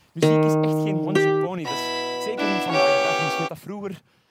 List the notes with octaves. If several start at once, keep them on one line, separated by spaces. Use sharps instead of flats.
D#3
G4
B2 E4 B5
D4 E4 F#5
E3 A#3 C#4 G4 C#5